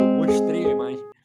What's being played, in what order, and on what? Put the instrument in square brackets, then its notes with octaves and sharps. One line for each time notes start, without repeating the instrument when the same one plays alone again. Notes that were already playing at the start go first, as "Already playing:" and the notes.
Already playing: [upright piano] G#3 [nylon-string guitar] C4
[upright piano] G#4
G#4